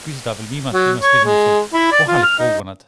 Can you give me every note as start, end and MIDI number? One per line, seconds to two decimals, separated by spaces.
0.73 0.91 54
1.02 1.23 73
1.25 1.59 56
1.73 1.89 64
1.92 2.02 74
2.08 2.18 65
2.23 2.35 89
2.39 2.58 63